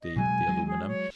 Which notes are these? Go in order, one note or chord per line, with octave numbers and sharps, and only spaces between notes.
D#5
B2 F#3 G#3 G#5
F#3 G#3
G#4
C#5